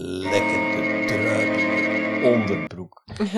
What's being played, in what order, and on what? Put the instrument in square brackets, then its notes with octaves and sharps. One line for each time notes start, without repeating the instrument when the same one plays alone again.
[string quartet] A2 F#3 C4 D#4 A#5
C6
D6